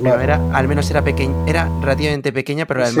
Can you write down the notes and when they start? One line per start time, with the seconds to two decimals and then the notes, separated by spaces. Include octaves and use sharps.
0.16 E2
0.55 F2
0.93 E2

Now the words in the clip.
Primavera al menos era pequeña, era relativamente pequeña, pero la del Sí.